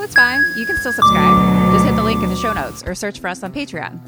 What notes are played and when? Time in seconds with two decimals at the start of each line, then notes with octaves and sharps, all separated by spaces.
0.16 G#6
1.02 D2 B2 F#3 D6